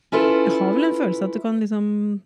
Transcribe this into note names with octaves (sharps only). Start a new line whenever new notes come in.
C#4 E4 F4 A4 B4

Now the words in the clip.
Jeg har vel en følelse at det kan liksom